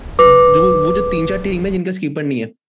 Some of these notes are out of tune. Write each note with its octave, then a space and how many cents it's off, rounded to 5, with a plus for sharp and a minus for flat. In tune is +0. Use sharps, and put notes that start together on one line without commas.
B4 +0 D6 +0